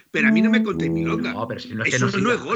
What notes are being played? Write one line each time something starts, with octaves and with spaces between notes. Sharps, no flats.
A3
E2
B3